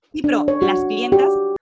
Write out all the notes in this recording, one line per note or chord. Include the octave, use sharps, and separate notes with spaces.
D4
C#5
F#4
G4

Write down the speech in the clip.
Sí. pero las clientas